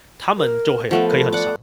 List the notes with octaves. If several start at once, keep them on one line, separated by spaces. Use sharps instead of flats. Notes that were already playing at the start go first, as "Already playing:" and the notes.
A#4
F3 A3 B3 F#5
A#4
D5 F#5 D6